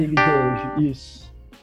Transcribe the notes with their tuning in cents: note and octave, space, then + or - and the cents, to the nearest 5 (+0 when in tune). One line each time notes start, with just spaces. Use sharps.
D4 +0 G4 +0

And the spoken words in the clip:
League de hoje. Isso.